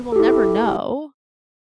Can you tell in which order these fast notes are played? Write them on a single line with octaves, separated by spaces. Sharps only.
A4 G4 E4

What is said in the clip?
will never know